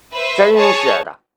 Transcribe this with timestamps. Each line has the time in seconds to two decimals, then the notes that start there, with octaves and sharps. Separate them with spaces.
0.13 B4 C5 E5
0.55 G#4 C#5 A5